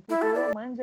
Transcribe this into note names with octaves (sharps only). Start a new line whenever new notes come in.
E4
A4
D5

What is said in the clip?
futuro, mande